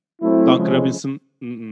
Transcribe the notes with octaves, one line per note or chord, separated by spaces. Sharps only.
F#3 A3 C4 E4
C#3 F3 G#3 C#4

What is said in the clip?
Duncan Robinson